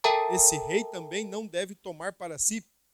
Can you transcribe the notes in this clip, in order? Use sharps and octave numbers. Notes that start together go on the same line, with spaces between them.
A4 A#4 E5 G5 A5 A#5